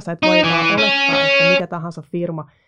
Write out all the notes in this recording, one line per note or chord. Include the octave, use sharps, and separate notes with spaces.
D#4
E3
C#4
C#4